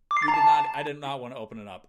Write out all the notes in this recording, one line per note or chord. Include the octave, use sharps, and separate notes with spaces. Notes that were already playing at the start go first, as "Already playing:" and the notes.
D6
C7
A6
A#5
A5